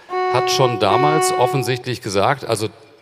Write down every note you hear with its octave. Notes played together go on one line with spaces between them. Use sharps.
F#4
F#4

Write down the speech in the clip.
hat schon damals offensichtlich gesagt, also